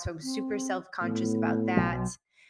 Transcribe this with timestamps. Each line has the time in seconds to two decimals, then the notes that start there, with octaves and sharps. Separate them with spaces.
0.23 C4
1.01 A2 B3
1.77 B1 F#3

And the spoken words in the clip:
So I was super self conscious about that.